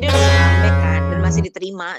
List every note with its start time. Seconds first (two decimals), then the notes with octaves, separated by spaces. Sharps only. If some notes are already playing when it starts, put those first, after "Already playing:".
Already playing: F2
0.08 C4
0.13 C#3 C#4
1.09 E2